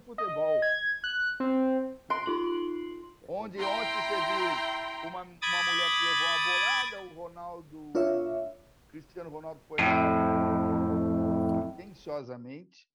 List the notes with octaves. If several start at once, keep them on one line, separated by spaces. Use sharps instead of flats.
D#5
G#6
F#6
C4
C6 F#6 D7
D#4 F4 F#7
E4 G5 A#5 C6
B5 D6 D#6 G#6 A6
D4 F4 A#4 C#5 E5
F2 A2